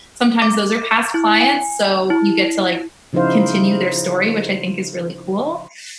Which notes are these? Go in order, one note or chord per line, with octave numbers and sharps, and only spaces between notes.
D6
E4
G#5
E4
C#3 F3 D#4 E4 C5 F5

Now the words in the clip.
sometimes those are past clients so you get to like continue their story, which I think is really cool.